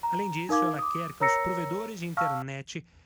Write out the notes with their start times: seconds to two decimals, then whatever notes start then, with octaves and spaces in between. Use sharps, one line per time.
0.03 A#5
0.49 D#4 A#4 F5 D6 G#6
0.79 D6 D#6
1.20 A#4 C#5 A#5 E6 A#6 C#7
2.17 F5 A5 C#6 E6 F6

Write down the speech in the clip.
Além disso, ela quer que os provedores de internet